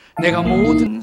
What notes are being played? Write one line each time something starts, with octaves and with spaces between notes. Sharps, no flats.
E3 E5 F5 A5
A2
B1 A#3 D#6 C7
D#4 E4